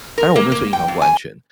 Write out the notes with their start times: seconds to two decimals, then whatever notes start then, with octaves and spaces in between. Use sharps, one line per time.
0.18 A#4
0.36 A#3
0.52 A#3
0.73 G5
0.88 F2
1.02 G#5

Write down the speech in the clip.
当然，我没有说银行不安全，